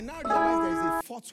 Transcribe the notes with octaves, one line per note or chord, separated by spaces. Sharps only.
E5
G#4
E4